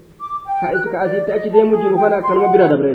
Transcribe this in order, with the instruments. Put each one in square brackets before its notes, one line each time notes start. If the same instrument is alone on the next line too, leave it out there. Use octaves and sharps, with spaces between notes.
[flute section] D6
G5
F#6
A#4
D5
D#5
A5
G#4
G5
C6
F#5